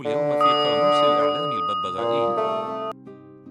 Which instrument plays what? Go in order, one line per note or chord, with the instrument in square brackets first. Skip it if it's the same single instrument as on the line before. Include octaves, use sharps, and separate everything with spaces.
[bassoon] D3
[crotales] D#6
[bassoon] A#2
A3